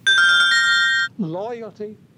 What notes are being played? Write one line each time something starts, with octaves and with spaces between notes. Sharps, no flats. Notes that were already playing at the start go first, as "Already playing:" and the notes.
G6
F6
F6
F6
A#6